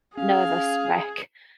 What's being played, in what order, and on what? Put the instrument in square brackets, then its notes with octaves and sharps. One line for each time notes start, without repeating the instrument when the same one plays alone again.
[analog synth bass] C#4 [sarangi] G#4 [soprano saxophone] F5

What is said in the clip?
nervous wreck